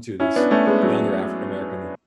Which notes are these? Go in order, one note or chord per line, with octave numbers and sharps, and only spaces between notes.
C#4 E4
B3 D4
A3 C#4
G#3 B3
F#3 A3